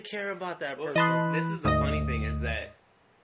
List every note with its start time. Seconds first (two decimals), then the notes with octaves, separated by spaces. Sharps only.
0.96 E3 D#5 A5 B5 C6 F#6
1.65 D2 G#2 D#5 D#6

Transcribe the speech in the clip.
care about that Well, person. This is the funny thing is that